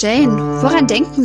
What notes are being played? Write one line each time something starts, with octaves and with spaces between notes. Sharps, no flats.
D3